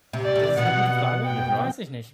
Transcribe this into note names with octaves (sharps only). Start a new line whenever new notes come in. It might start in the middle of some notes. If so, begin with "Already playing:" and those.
C3
D5
C3
B2 F#5
G5